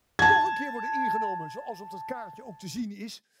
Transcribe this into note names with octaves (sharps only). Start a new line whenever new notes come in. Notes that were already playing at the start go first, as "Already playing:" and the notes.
A5 G#6